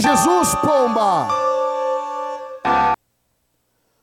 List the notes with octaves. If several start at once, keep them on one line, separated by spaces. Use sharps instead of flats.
D4 C#5 D5 G5 A5 D#6
C5 D6
C#2 B3 F4 G4 F#5 A5 D6